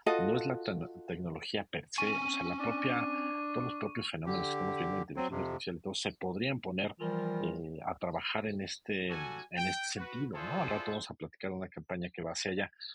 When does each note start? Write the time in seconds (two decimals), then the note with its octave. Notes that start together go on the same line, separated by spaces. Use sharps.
0.06 F4 F#4 A4 D#5
1.98 C4 C#4 G#5 C#6 D#7
2.60 D4
4.26 D3 G4
5.16 F#3 C4
5.31 F2 C3
7.00 E3 F3 G3 F4 A#4
9.10 G3 F#4 A4 G#5
9.57 G5
9.97 F#4 B4
10.35 E4 F4 G#4 A4 C5 D5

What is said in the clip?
no es la te tecnología per se, o sea, la propia, todos los propios fenómenos que estamos viendo, inteligencia artificial y todo, se podrían poner eh, a trabajar en este, en este sentido, ¿no? Al rato vamos a platicar de una campaña que va hacia allá,